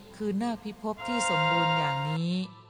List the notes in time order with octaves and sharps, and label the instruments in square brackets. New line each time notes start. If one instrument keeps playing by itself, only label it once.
[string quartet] C5 F5 A#5 F6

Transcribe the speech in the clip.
คือน้าพิภพที่สมบูรณ์อย่างนี้